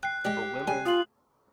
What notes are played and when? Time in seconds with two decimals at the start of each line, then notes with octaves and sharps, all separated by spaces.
0.03 G5 F#6 C7
0.25 G#3 G4 D5
0.67 G3 G#5
0.86 F4 D#6 F#7